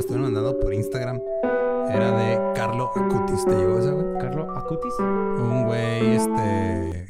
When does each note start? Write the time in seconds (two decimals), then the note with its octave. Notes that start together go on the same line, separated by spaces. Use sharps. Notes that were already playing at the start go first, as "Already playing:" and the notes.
Already playing: F#4 G4
0.09 D4
0.25 G4
0.42 C#5
0.59 G4
0.76 G4
0.93 E5
1.10 G4
1.26 E5
1.43 B3 G5
1.61 G5
1.78 E5
1.94 G3 C#5
2.11 G5
2.28 C#5
2.45 B5
2.62 B5
2.79 B5
2.95 G3 F#4
3.13 G5
3.30 F#4
3.46 F#3 F#4
3.64 A4
3.81 F#4
3.97 B4
4.15 F#5
4.32 F#5
4.49 D6
4.65 B4
4.82 D6
4.99 G3 D6
5.16 A4
5.33 A4
5.50 E5
5.67 A4
5.84 D6
6.01 A3 E4
6.18 A5
6.34 A5
6.51 E4
6.68 G4